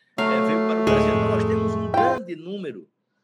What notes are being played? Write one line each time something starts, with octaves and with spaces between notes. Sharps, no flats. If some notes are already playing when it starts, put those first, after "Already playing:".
F#3 A3 F5
D1 G#3
F2 A2
F4 G5